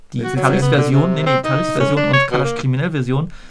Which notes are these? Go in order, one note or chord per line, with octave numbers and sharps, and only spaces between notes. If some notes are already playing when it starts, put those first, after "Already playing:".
F#4
F#3
B3
D3
C3
C4
D#4
C#4
D4
C#5
B2
A#3